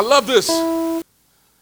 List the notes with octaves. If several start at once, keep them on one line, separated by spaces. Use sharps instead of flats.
E4